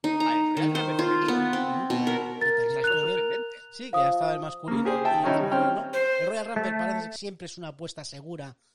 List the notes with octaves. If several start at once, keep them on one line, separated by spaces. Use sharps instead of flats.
D#4
A#5
D#3
C5
F4
B3
C4
B2
A#4
A#4 A6
F#6 F7
F3 F5 D#6
C#3 A#3
G4 G#4 C5
E5 G5 A5
D#3 F#3 C#4 D#4 E4
G3
C4 C#4 G5 F6
C5
A3